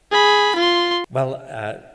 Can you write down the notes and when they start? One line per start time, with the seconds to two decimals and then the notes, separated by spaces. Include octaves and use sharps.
0.11 G#4 B5
0.55 F4 C6